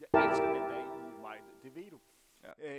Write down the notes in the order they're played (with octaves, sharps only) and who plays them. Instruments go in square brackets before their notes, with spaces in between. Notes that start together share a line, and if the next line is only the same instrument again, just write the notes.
[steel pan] E4 G4 A#4 A5